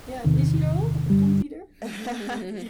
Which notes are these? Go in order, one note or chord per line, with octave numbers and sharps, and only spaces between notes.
E2 C3 D#3
G2 D3 G3